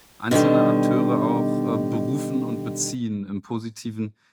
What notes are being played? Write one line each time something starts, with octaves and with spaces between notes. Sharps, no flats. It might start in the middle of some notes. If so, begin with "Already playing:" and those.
B2 D3 D#3 G3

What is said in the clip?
einzelne Akteure auch äh, berufen und beziehen im positiven